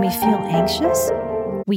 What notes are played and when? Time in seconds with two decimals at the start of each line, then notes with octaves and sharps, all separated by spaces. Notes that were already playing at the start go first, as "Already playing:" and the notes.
Already playing: A#3 F5 A5
0.22 G3 G5 A#5
0.53 E2 E5 G5
0.84 E3 C5 E5
1.07 A#4 D5
1.15 A#3
1.30 A4
1.46 G3